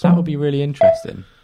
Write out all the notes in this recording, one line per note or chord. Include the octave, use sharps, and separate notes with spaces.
F3
E5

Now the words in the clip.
That would be really interesting.